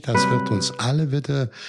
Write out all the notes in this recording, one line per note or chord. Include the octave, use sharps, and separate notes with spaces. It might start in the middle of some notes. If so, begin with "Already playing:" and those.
C3 F#3 G3 B4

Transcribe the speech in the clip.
Das wird uns alle wieder